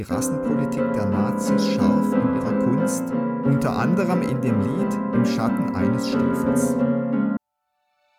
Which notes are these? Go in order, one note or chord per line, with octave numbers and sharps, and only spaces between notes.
G2 F3 C4
C#3 F3 A#3 E4
F2 C#3 F3 A#3 E4
G2 F3 G#3 E4
G#2 E3 G#3 C#4
E2 E3 G#3 C#4 E4
F2 E3 G3 C4 E4
G#2 E3 G#3 C4 E4
A#2 F3 C4
C#3 E3 A#3 E4
C#3 F3 A#3 C#4 E4
A#2 F3 G#3 E4
C3 E3 A#3 C#4 E4
F2 C#3 E3 G3 C4
C3 F3 G#3 C4 E4
A#2 G3 A#3 C#4
A#2 G3 C4 E4
C3 G3 A#3 C#4
F2 C#3 F3 A#3 E4
E2 C#3 F3
C#3 F3 A#3
F3 G#3 C#4